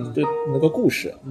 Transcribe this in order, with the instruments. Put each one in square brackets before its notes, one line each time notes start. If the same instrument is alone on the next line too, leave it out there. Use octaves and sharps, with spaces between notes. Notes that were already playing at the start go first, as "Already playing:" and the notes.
[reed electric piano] A#4 A#5 D#6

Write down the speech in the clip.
的那个故事，